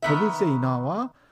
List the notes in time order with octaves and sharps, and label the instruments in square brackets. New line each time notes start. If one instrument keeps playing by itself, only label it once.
[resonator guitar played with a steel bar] D#3 B3 E5